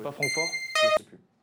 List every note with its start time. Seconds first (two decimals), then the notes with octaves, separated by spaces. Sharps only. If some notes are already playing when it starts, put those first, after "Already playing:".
0.23 C7
0.75 D#5